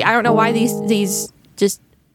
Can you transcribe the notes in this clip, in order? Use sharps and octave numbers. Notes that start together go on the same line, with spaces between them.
D#3 G#3 D#4